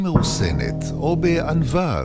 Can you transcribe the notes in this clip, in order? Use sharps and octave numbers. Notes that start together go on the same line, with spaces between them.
D#1 D#3 C4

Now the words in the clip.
מרוסנת, או בענווה